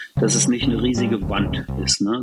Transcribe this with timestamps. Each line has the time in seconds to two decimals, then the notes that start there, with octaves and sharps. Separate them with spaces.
0.17 C#3 F#3 G3
0.61 G#1 C#3
0.95 A2 G3
1.21 F#1 D#2
1.36 D1 C#2 F#2 C3
1.68 C2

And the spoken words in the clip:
dass es nicht eine riesige Wand ist, ne?